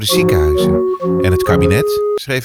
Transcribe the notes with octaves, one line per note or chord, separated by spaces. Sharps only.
G#2 F3 F#4
D#2 D#3 F#3
F#2 F3 F#4
F#2 C#3 F3 G#4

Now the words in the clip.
de ziekenhuizen en het kabinet, schreef